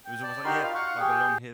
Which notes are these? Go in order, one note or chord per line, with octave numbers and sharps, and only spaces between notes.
G5
D5 A5
D#4 F#4 G4 A#4 B5 C6
F4 F5 F6
F5 F#5 C#6
G4 G#4 G5